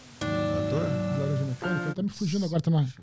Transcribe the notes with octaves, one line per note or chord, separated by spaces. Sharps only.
D#2 G#2 C#3 E3 F#3 D4 E6
F3 D4 F6 G6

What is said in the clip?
O ator? Do Laranja Mecânica? Tá me fugindo agora, tá na.